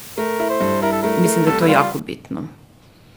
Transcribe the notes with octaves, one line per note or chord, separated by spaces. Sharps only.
A3 A#4
E4
C5
G2
E4 A#4
A4
A3 A#4
A3
C2 A4
E4
G3 F4